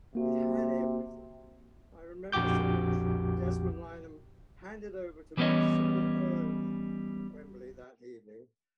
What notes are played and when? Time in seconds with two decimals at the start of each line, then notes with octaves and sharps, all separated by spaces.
0.15 C3 A#3 F#4
2.32 A#1 F2 F#4 G4 D6 G6
5.37 E3 G3 B3 C#4 C#5 D#5